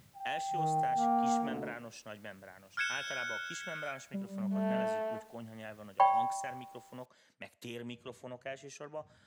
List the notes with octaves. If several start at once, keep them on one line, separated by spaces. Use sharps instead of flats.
G5
D#3
A#3
D2
F6 F#6 G#6 C#7 E7
G3
A3
D5 G5 B5 C#6